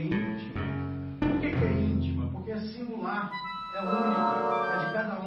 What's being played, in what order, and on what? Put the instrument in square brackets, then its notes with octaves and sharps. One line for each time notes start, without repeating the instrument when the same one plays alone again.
[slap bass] A2
F#2 C#3
F1 D4
F2 C3 D#3 F3
[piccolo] B5
E6
[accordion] D3 F#3 A#3
[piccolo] D6
G6